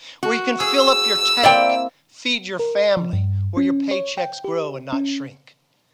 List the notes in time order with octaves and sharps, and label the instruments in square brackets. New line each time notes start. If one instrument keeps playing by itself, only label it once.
[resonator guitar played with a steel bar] F#4
[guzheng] G#4 [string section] E6
[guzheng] A#3 C4 E4 [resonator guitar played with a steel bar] D5 G5
[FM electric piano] A#4
F3
G2
C#4
C#5
G5
G4
C#4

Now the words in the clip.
where you can fill up your tank, feed your family, where your paychecks grow and not shrink.